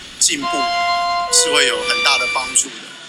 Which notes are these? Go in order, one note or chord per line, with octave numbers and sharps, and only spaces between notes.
F5 C6
B4
D6